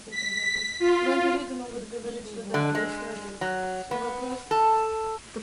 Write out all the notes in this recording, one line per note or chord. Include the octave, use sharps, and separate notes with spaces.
B6
F4
D3
G#3
F#3
B3
A4